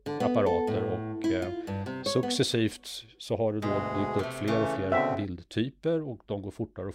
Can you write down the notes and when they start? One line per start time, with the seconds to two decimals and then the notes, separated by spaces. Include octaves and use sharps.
0.06 D3
0.20 B3
0.46 A4
0.67 A2
1.24 E4
1.42 F4
1.67 G2
1.86 C3
2.06 C#5
2.23 B3
3.62 D2 B2 G#3 G#4
4.19 C3 A3
4.48 C#3 E3 A3
4.92 B2 D3 C4 E5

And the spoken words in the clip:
apparater och eh, successivt så har det då dykt upp fler och fler bildtyper och de går fortare och